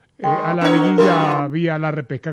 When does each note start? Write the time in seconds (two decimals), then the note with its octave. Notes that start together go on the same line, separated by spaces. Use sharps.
0.24 D#3 G#3 G5
0.61 B3 D4 D#4 A#4 C#5 F#5
0.98 G#2 D#3 E3 F#3 G#3 F4 A#4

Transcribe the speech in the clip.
eh, a la liguilla vía la repesca.